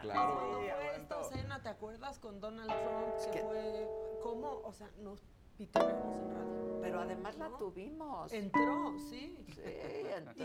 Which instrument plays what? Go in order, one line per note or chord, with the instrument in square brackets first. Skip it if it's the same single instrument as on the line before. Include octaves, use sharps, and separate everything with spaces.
[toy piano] D4 F5 F#5 G#5 C#6 D#6
[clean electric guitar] G4 A4 D#5 E5 G#5 A5
[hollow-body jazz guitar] A2 B3 [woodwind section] D#3 F#3 [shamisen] E4 D5
[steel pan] D4 B5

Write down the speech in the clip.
Claro. Cuando Sí, fue aguantó. esta cena, ¿te acuerdas con Donald Trump? Que, que- fue, ¿cómo? O sea, nos pitorreamos en radio. Pero además la tuvimos. Entró, sí. Sí, entró.